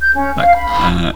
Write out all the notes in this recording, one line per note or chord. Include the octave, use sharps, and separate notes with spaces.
G6
C#4
F5
B5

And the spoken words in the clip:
Tak.